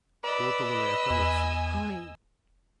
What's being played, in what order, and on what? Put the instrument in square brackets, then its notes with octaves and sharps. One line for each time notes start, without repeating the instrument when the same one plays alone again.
[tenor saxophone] B4 [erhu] D5 [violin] D#5 E6
[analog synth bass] E2 [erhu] G#5